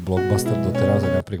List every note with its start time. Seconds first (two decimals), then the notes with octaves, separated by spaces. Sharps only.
0.17 B2 G#3 B3 F#4
0.46 E4
0.75 C#4
1.03 C#4